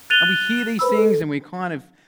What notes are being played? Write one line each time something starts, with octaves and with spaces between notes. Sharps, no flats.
F#6 A6 D#7 F7 G7
B4 C5 B5 E6
A4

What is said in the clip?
And we hear these things and we kind of